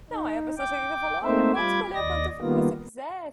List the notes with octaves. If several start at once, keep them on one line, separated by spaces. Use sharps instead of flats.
D#4
G5 D6
A3 A#3 C4 D#4 C5 E5
G3 F4 B5 D6 G#6
D#2 D5 D#5 A#6
D#3 G3 A#3 B3 F4